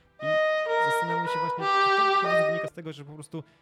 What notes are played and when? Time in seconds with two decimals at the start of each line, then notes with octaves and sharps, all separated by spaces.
0.22 D#5
0.68 A#4
1.24 B4
1.60 G4
2.26 D#5